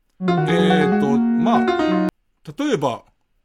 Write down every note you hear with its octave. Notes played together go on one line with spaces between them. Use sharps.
F#3
F3 F4
D#3 F#4
F3 G#4
F#3 G#4
F#4
G#4
F#3
G#3 F#4
A#3
F#4
F4
D#4
F#3 F4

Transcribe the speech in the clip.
えっ、と、まあ、例えば、